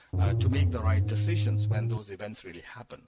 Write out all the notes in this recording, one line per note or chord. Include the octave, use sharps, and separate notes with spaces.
F#2
A#2
F#2
F#2
E2
F#2
G#2
A#2